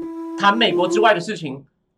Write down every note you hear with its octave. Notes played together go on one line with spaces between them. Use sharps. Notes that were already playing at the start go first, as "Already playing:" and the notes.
Already playing: E4
F4
E4
F4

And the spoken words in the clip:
谈美国之外的事情，